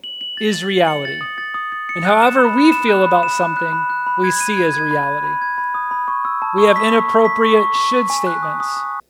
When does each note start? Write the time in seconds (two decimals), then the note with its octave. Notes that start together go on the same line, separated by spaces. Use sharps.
0.04 F#7
0.21 F#7
0.37 A6
0.54 A6
0.70 F#7
0.87 C#7
1.05 A6
1.21 D#6
1.38 A6
1.54 D#6
1.72 A6
1.89 C#7
2.05 F#6
2.22 E7
2.38 B5
2.56 B5
2.72 E7
2.89 F#6
3.06 B5
3.23 E7
3.39 F#6
3.57 F#6
3.73 B5
3.90 F#6
4.07 B5
4.24 G#6
4.40 D#7
4.57 G#6
4.74 G#6
4.91 B5
5.08 B5
5.24 B5
5.42 G#6
5.58 B5
5.74 D#6
5.91 B5
6.08 C#6
6.25 E6
6.42 A5
6.58 C#6
6.76 B6
6.92 C#6
7.08 C#6
7.25 B6
7.42 C#6
7.59 C#6
7.75 C#6
7.93 C#6
8.10 G#5
8.27 F#6
8.43 D#6
8.60 D#6
8.76 D#6